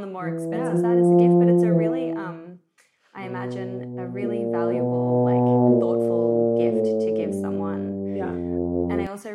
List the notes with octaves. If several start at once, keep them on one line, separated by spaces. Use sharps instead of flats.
E3
F3
E3
B2
A#2
B2
A#2
A2
G2
F2